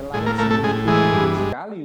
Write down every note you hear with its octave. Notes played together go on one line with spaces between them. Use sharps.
A2 G#3 G#4
A#3 A#4
A3 A#3 A#4
A3 A4
A2 G#3 G#4
E3 G#3 G#4
G2
G#3